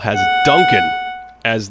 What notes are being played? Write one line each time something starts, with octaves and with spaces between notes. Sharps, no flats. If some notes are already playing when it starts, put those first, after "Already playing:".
F#5